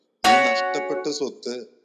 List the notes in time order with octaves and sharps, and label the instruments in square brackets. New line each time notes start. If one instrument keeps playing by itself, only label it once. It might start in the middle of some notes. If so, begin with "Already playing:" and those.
[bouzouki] C#4 F#4 C#5 F#5